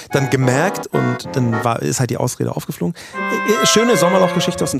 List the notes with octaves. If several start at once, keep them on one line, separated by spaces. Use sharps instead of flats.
G2 B2 F#5 G#5
D#3 E3 G3 B3 C#4
A3 A#3 F#4 B4 F5
F2 G#2 F3
B3 C#4 F#4 A4 A#4 D#5
G3 C5
E5
F3 C#5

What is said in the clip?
dann gemerkt und dann war, ist halt die Ausrede aufgeflogen. Äh, Schöne Sommerlochgeschichte aus dem